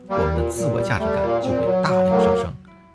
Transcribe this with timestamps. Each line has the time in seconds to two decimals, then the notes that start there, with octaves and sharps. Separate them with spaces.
0.09 G3 A#3
0.32 A#2
0.55 A#2
0.76 G3
0.99 G3 A3
1.22 A#2 A#3
1.43 A#2 C4
1.65 F#3
1.88 F#3
2.10 A2 A#3